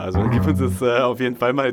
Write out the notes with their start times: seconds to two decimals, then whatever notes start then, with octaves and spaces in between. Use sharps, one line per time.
0.14 F2
0.20 G#2
0.26 B2
0.31 A#2
0.37 F#2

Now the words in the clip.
Also gib uns das äh, auf jeden Fall mal.